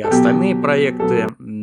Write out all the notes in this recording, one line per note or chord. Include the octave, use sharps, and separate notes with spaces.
A4
B2 F#3 B3 G4
B2 F#3 B3 A4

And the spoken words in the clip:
остальные проекты,